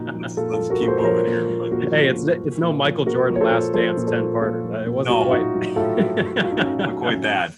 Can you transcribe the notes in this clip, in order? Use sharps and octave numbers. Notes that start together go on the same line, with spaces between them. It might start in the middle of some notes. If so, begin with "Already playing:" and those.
Already playing: A#2 F3 D#4 F#4
F3
A#2 F4 A4
F4 A4
F3
F#4 A#4
A#2
A4 C5
C5
F3 A#4 C#5
A#2
F3
A#2 F#4 A#4
F3
A#2
F3
A#2
F3
A#2 F#4 A#4
F3
C#5
A4 C5
A#2
F3 A4 C5
A#2
A4 C5
F3
A#2 F4 A4
F3
A#2
F#3 F#4
F4
A2 D#4 F#4
F#3
A2 F4 A4
F#3
A2
F#3 F4
D#4
C#4 F4
A2
F#3
A2 C#4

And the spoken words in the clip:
let's let's keep moving here. But hey, it's it's no Michael Jordan Last Dance ten parter. It wasn't No. quite. not quite that.